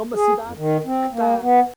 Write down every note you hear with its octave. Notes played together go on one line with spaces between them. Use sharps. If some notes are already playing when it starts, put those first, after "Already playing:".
G#4
F2
D#3
C4
A#3
B3